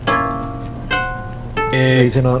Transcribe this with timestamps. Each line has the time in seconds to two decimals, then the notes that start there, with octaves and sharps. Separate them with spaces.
0.07 A#3 C#4 E4 F4
0.91 C5 F#5
1.57 A4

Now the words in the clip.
Eh, Ahí sí no,